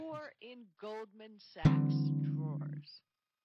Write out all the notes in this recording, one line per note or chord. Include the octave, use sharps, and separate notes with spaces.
D3 E3 G3 C4